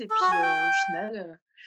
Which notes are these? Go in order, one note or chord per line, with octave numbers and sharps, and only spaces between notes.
A4
F#4
G#5
G5